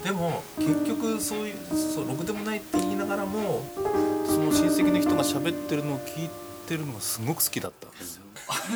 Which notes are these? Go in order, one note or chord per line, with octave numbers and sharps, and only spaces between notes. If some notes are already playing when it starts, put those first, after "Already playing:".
Already playing: G#4
D#4
D4
D#4
D4 F4
G4
G#4
D#4 G4
D#4 G4
D4
D#4
D4
D4 F4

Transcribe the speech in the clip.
でも結局そういうそうろくでもないって言いながらもその親戚の人が喋ってるのを聞いてるのがすごく好きだったんですよ、